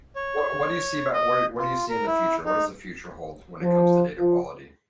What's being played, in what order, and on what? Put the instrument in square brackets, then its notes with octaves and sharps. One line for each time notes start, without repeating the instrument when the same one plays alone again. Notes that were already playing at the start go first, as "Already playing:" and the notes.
[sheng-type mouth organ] C#5
D#5
F4
A#4
E4
D#4
[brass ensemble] F3
F3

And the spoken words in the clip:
What, what do you see about what, what do you see in the future? What does the future hold when it comes to data quality?